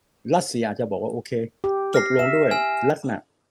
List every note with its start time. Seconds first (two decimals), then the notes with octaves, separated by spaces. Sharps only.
1.64 G4
1.94 F6 A#6 C7
2.19 E5 E7
2.51 G#5 F6 E7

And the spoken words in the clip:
รัสเซียอาจจะบอกว่าโอเคจบลงด้วยลักษณะ